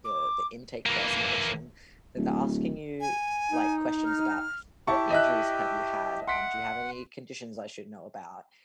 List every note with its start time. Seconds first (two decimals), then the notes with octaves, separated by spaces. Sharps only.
0.04 D6
0.86 E3 A#3
2.17 D1
3.01 G#5
3.51 D#4
4.05 F6
4.87 E4 G4 A5 C#6
5.10 D#5 E5 F#6
6.28 F#5 C6 B6 D7